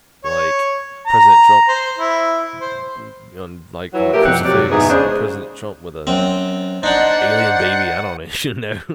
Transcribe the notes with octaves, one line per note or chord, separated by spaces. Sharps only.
C#5
A#5
C5
E4
C5
E3 F#3
A#2 A3 A#3 G4 A#4
F2 B2 G3 C4 F#5
C3 F#3 D5
G#2 B2 E3 B3 G#4
C#3 G#3 D4 G#4 C5
F#2 C4
D4 D#4 C5 D5 F#5